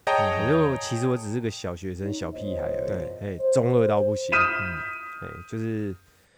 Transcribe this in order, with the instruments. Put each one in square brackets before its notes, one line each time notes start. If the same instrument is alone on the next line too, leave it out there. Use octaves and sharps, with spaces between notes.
[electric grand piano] G#4 C#5 D#5 G5 A5 A#5
[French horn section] C#4 D#4
E2 A#2 A#3 C5 C#5 D#5
C5
[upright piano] D#6 F6 G6 B6 D#7 E7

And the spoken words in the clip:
嗯可是我其实我只是个小学生、小屁孩而已，对。嘿，中二到不行，嗯。嘿，就是